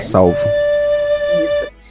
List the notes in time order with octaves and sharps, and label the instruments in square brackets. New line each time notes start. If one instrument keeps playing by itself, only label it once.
[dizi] D5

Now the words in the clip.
salvo. Isso.